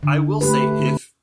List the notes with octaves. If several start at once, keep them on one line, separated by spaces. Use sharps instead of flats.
D3
A3 G4 B4
D3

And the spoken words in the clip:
I will say, if